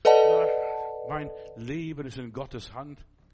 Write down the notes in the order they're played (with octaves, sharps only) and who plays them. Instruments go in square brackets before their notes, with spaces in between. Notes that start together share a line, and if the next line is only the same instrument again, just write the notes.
[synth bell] A4 B4 D5 D#5 F#5 A5